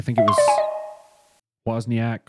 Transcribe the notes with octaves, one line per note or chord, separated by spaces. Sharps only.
E5
C6
D5
G#5
D#5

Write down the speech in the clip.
think it was Wozniak